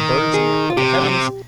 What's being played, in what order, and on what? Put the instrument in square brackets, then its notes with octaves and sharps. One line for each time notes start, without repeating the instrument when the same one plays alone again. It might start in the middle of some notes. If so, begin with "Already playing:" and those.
Already playing: [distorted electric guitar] D#3
[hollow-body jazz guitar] G#4
F4
[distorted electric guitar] C3 [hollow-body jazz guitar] G4
[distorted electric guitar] D3
C3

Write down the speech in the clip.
birds the, of the heavens,